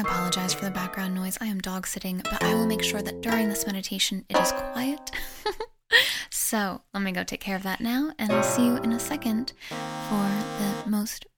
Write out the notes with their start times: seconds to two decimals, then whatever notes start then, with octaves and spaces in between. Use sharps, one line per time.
0.04 D#3 B3 C#6 E6 C7
0.48 D3 F#5
0.75 A3 A4 D#5
2.25 E5
2.41 F2 B5
3.28 E4 A#4
4.34 C4 D#4 C#5 A5 B5
8.29 A2 C3 G3 F4 C#5 D#5
9.71 D#3 A#3 C4